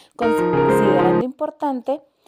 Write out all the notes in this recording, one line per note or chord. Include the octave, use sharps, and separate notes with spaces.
D#4 A#4
F3
C#3 A#4
G#3 C5
D#4
F3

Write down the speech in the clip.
considerando importante